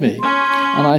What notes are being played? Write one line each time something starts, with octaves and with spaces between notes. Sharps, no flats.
C#4 C6